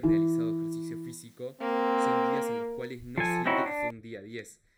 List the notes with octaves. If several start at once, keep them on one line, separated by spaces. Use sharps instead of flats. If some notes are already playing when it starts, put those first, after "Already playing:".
E3
A#3 C4
F3 A4 G#5
C4 C#4 D#4 E4 F#4
D4